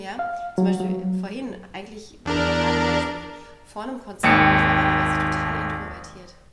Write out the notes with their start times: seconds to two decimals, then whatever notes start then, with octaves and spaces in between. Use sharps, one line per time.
0.19 F5
0.58 F#3
0.80 F#3
2.26 E2 D4 A#4
4.23 G#1 D#2 G5 C#7